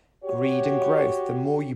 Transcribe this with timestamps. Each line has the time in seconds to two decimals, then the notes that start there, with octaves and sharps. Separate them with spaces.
0.24 F#4 G4 C#5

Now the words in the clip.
Greed and growth. The more you